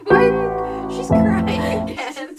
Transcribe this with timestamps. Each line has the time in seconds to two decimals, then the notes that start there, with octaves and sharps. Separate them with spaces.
0.10 A1 F#4 G4 C#6 G6
1.10 A1 F2 A2 E5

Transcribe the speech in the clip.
Why are you? She's crying again.